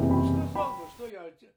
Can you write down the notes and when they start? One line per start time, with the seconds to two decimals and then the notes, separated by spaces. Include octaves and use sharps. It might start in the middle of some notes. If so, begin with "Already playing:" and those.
Already playing: F#1 E2 C3 E3
0.10 G5 B5
0.55 G5 B5